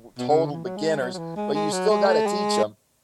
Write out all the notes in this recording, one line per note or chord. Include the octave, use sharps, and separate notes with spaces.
B2
C#3
D3
E3
F#3
G#3
F#3
F#3
E3
G#3
G#3
F#3
G#3
A3
G#3